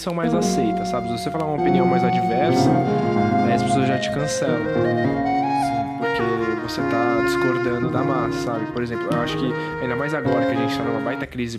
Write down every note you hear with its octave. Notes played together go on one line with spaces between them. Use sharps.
A#3
G#3
F#3 F5
F3 F#5
F#3
F3
A#2
C3
C#3
D#3 F#5
F3 F5
G#3
A#2
G#2
C3
F5
D#5
C5
D#3 A#4
C5
A#2
D#5
D#5
C#3 F5
F#5
G#5
F5
A#4
F#4
F4
D#4
C#3 F4
D#3
C#3 F4
D#4
F4
D#3 D#4
G#4
C5
A#4
C#3 C5
G#4
A#4